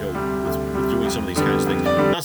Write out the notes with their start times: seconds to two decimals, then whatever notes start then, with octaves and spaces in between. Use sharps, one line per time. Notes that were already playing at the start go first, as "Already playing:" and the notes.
Already playing: D2
0.15 C3 G3
0.45 D2
0.74 C3 G3
1.05 F2
1.36 D3 G3 B3
1.67 F2
1.86 D5
1.97 D3 G3